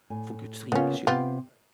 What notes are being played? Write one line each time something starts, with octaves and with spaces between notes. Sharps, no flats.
A2 G#5
C#3 A#3 B3 C#4 F4
C3 B3 F4 G4